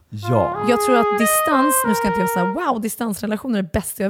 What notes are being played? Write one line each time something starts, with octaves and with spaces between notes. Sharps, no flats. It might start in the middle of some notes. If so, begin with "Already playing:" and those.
F4
G#4
D#5
C5
A#4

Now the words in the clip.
Ja. Jag tror att distans, nu ska inte jag säga wow, distansrelationer är det bästa jag